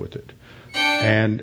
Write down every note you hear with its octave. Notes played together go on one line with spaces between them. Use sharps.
D4 G5 C#7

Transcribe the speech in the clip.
with it and